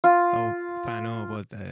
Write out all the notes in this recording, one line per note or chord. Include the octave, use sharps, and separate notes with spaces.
F4